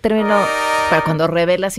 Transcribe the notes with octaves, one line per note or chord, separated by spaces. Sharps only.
D#4 G4 A#4 D5 D#5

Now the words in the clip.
término para cuando revelas